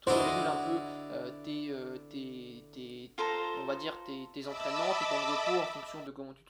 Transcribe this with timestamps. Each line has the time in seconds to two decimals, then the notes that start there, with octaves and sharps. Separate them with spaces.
0.07 D3 D4 E4 F#4 C5 D#5
3.18 F4 A4 C5 A#5
4.41 D#5 E5 A5 B5 D6 E6